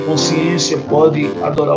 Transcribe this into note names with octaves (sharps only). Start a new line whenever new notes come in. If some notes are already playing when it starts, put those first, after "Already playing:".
Already playing: G2
D3 F3 C4 G4
A2 F3 A#3 D4 F4
G2
F2